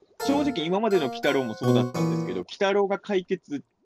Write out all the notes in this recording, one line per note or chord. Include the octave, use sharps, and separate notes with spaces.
A4 A#4 F5
A#3 F5
C5 F#5
B2 F#4 C5
A#2 E3 B3 C#4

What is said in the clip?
正直今までの鬼太郎もそうだったんですけど、鬼太郎が解決、